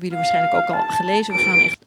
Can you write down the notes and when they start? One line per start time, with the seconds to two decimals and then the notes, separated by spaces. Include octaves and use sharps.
0.14 F5
0.76 A5
1.32 D7